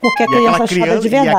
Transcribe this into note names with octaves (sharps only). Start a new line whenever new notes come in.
C6
G#5
C#6